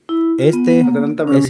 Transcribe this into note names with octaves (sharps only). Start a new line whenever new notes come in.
E4
F4
B3
B3
A#3
C#4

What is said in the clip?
Este Adelántame es